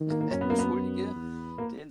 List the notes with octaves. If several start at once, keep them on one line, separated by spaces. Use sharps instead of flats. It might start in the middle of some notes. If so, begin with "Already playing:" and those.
Already playing: D#3
A#3
A#3
F#2 C#4
B3
A#3
B3
F#2
E2
A#3